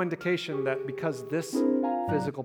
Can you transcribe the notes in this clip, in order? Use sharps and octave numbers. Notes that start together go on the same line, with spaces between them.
F6
G4 G#4 C#6
C4 D4 E4 G#4 A#4 C5
F4 F5 G#5 A#5
G#2 F#3 D5 A#5 F#6